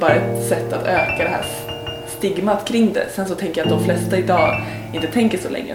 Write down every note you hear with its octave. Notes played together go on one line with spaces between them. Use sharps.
A#2 G3 A#3 C#7
D7
E7
D7
F7
F7
F7
A2 F3 A3 F7
C#7
D7
E7
F7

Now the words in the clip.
bara ett sätt att öka det här stigmat kring det. Sen så tänker jag att de flesta idag inte tänker så länge